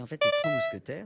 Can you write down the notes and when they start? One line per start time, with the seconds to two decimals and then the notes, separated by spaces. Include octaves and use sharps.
0.21 D5
0.33 D5
0.44 E5